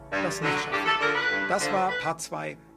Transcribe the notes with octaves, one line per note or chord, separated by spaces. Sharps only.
G2
D3 F#3
G2 G4
A4
D3 F3 A#4
B4
G2
D3 F3
B4